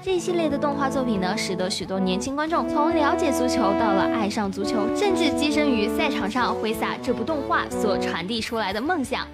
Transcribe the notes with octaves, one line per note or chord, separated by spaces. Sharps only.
E3 A3
F#3 B3
B3 E4
D4 F#4
B3 E4
A3 D4
F#3 B3
E3 A3
B2
A2
F#3 B3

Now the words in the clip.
这一系列的动画作品呢，使得许多年轻观众从了解足球到了爱上足球，甚至跻身。身于赛场上挥洒这部动画所所传递出来的梦想。